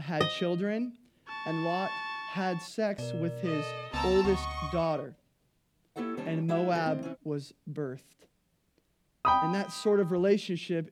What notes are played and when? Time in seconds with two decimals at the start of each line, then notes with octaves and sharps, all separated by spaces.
0.21 D#5
1.28 A5 C#6
2.98 B2 A#4 D5
3.45 A4 D#5
3.94 C#2 B3 C4 A5 A#5 E6
4.25 D2 D#5 F#5 C#6
5.96 A#3 E4 G4 A4 C#5 F#5
6.17 D#2 D#3 G3 C#4 C#5 A5
6.48 G#3 E4 F#4 G#4 E5
6.72 D3 F3 G3 A4
6.85 A2 C4
7.03 E3 C4 C#4
9.25 G5 B5 D#6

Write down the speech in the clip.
had children, and Lot had sex with his oldest daughter, and Moab was birthed. And that sort of relationship